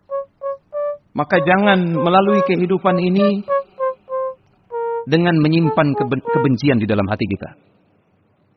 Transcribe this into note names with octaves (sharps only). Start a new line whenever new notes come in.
C#5
C#5
D5
C#5
C5
C5
C#5
C#5
D5
C#5
C5
C5
A#4
A4
G#4
A#4